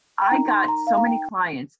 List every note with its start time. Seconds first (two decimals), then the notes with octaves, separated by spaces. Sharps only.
0.21 G5
0.31 D#4 A#4 A#5
0.50 C6
0.68 A#5
0.87 F5
0.97 A#5
1.06 G5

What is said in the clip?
I got so many clients.